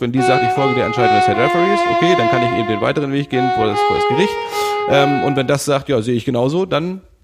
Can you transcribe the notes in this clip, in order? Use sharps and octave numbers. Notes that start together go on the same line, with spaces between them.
F#4
G#4
F#4
F4
F#4
G#4
A#4
G#4
F#4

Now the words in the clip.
Wenn die sagt, ich folge der Entscheidung des Head Referees, okay, dann kann ich eben den weiteren Weg gehen vor das, vor das Gericht. Ähm, und wenn das sagt, ja, sehe ich genauso, dann